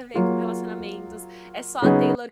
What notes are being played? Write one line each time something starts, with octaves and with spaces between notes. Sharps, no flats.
F#3 A#3 F4 G#4
C#3 F#3 B3 D#4 G#4